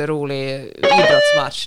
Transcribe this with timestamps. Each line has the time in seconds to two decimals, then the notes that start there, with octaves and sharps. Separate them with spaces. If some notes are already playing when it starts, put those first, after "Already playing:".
0.85 C#5
0.91 G#5
0.98 D5
1.04 D#5
1.11 D5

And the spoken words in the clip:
rolig idrottsmatch.